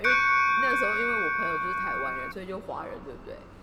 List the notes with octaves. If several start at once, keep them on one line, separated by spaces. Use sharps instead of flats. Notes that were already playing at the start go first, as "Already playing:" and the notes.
C#6 F#6 G6 C#7 D7